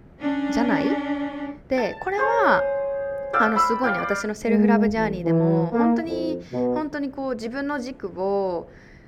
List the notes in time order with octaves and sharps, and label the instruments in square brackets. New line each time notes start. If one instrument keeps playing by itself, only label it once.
[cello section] C#4 D4
[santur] A5
G#4 C5 C#5
D5 F5 G5 E6
B5 E6
D5 F5 G5
D5
[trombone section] G#3
A1
E3
A#3
F2
B2